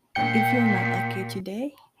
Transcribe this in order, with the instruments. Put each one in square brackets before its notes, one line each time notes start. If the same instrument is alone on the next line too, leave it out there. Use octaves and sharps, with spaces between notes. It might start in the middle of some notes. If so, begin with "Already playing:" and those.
[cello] A#2 [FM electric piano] G5 G6 C#7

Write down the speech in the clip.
if you're not okay today,